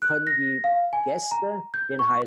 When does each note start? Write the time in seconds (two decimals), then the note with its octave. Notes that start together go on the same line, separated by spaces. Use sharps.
0.02 F#6
0.27 A#6
0.64 F5
0.93 G#5
1.31 A#5
1.74 G6
1.99 C#6